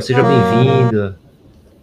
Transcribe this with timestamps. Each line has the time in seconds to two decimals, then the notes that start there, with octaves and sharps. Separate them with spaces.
0.13 B3
0.22 F#3 A#3
0.52 A#2
0.66 A#3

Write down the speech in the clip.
Seja bem-vinda.